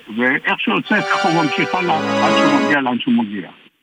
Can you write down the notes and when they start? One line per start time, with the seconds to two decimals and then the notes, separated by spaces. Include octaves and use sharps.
0.83 G4 D5 F#5 G5 D6 F6
1.40 B4
1.83 A2 G#3 C#4 C#5 B5 D#6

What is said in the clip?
ואיך שהוא יוצא ככה הוא ממשיך הלאה עד שהוא מגיע לאן שהוא מגיע.